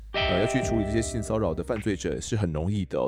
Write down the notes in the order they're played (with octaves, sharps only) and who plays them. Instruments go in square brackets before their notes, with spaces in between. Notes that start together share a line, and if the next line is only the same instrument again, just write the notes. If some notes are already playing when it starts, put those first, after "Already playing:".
[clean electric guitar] G4 D#5 E5 G5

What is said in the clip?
呃，要去处理这些性骚扰的犯罪者是很容易的。